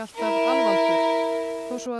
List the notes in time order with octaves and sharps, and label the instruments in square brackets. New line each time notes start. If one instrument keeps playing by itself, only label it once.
[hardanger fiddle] E4 A#4